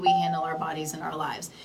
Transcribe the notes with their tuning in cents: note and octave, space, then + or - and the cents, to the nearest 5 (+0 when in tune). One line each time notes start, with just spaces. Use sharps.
G5 -25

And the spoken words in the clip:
we handle our bodies and our lives.